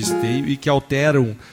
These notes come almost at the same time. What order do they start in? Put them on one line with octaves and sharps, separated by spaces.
G#3 F4 G#4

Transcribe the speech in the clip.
Esteio e que alteram